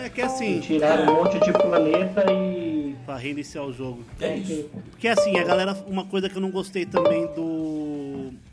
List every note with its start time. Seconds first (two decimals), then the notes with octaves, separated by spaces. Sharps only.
0.23 C4
0.91 D4
1.08 A#4
1.25 D5
1.42 D#5
1.55 D#5
1.60 D5
1.76 D5
1.94 D#5
2.28 D5
5.17 D5
5.35 C5
5.51 D5
6.96 C5
7.05 D5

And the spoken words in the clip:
É que assim. Tiraram é. um monte de planeta e. Pra reiniciar o jogo. É isso. Porque assim, a galera. Uma coisa que eu não gostei também do.